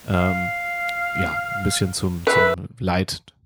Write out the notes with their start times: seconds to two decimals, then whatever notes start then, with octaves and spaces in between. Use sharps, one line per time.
0.13 F5
2.27 B4 E5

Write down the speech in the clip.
Ähm, ja, ein bisschen zum, zum Leid,